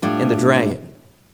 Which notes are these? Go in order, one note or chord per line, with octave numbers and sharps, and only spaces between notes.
A2 G3 D4 F4